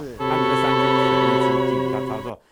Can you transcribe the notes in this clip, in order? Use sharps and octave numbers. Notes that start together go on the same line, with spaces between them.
C3 F#4 A4 C#5 B5